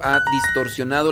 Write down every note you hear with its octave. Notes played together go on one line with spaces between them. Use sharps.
F#6
A#5
A#6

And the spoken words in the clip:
ha distorsionado